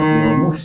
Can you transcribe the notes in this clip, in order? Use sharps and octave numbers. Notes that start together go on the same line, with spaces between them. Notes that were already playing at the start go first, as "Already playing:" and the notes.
Already playing: D#3